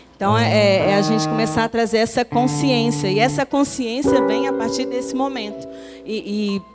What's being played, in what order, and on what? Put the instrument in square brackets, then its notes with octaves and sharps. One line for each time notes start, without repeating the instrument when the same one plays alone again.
[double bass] A2
D#3
[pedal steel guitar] D3
[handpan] C#4 G4 A#4 B4